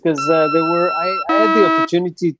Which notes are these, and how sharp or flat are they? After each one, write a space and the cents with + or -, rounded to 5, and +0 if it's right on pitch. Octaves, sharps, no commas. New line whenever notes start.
E6 +30
E4 -35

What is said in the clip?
because uh, there were I, I had the opportunity